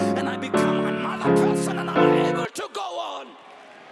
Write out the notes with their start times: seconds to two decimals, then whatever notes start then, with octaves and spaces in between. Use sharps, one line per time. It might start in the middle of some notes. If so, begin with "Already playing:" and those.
Already playing: G#2 F#3 C#4 F4
0.54 D3 F#3 A3 D4
1.24 C#3 F3 G#3
1.96 D3 F3 B3 F4 A4